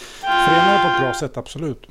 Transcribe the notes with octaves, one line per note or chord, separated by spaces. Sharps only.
F4 G5